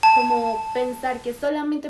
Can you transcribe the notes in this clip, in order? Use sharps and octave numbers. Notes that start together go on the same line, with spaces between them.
A5